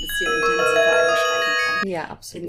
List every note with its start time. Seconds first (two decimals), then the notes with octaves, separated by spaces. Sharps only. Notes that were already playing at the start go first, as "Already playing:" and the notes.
Already playing: F#7
0.09 G#6
0.26 A#4 C#5 D#7
0.42 A#4 C#5 C#6
0.59 B4 D#5 F#7
0.76 C#5 E5 G#6
0.92 B4 D#5 D#7
1.08 C#5 E5 D#6
1.25 F#7
1.42 A#6
1.59 C#7